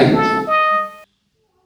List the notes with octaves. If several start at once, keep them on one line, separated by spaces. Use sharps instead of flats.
A4
D#5